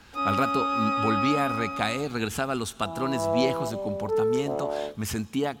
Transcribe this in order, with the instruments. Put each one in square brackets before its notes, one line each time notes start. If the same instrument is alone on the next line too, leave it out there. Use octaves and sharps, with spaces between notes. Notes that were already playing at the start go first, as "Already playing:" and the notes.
[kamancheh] C#4 D#6
[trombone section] E3
G3
A4
D2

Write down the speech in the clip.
al rato mm, volvía a recaer, regresaba a los patrones viejos de comportamiento, me sentía